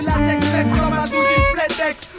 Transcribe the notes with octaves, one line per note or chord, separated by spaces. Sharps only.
D4
A#3
C#5